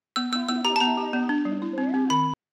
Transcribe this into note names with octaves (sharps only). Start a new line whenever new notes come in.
B3 E6
B3 E6
B3 E6
G4 A#5
A5
B3 A#5
G4
B3
D4
G3
E4
C4
C4
D#3 B5